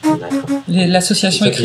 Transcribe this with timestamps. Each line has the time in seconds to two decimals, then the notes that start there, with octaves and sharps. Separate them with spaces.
0.04 D#4
0.30 C#4
0.48 C#4